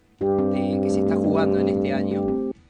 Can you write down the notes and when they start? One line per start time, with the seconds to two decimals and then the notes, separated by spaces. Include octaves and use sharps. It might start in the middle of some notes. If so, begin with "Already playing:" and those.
0.21 G2 G4
0.39 C4
0.56 C4
0.73 C4
0.90 A3
1.07 A3
1.24 G4
1.42 C4
1.59 A3
1.76 A3
1.93 A3
2.11 G4
2.28 C4